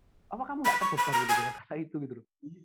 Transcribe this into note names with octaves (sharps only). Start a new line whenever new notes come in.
B5
C#6
B5
A#5
G#5